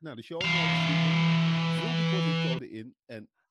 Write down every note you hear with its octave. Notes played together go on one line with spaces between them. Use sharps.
E3 F5